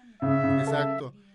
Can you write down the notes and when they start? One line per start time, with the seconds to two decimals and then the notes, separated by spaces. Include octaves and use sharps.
0.22 C#3 E5
0.43 C#3
0.67 A4 E5